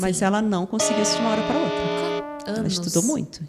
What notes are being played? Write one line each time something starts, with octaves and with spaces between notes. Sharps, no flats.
D4 G#4 D#5 E5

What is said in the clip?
mas ela não conseguiu isso de uma hora para outra. Anos, ela estudou muito.